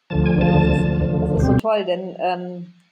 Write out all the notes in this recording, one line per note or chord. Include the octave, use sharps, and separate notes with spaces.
D2 D3 F3 A5
G#5
D2 D3 F3 A5
D2 D3 F3
D2 D3 F3
B2 G3 C4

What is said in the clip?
Ja, das ist, das ist so toll, denn ähm,